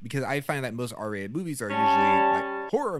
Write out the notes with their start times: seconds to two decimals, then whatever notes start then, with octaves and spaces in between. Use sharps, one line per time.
1.70 G3 C#4 G#5 A5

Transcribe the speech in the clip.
because i find that most r-rated movies are usually like horror